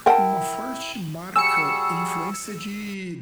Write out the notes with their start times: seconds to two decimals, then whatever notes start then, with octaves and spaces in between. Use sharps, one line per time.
0.06 E4 A#4 F#5 G5 A5
1.36 G3 F#4 G#4 G#5 E6 C#7